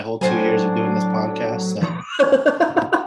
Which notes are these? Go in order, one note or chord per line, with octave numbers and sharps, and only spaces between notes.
A2 F#3 D4 C5 G#5